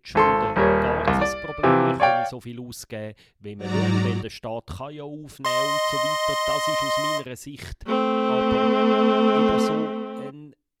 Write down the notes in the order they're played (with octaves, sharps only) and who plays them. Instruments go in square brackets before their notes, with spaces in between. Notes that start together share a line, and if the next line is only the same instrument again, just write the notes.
[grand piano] G#1 A4 C6
D#1 G3 A#4 C#5
C2
D5
C3 E3 F3 G4
C#5 D5 F5 G5
[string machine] G#2 F#3 F#4 D5 A#5
[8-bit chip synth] D#5 C6
[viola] A3 C4